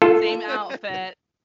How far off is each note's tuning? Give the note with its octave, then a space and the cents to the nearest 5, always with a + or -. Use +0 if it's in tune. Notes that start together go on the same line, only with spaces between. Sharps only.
F4 -5 A4 +0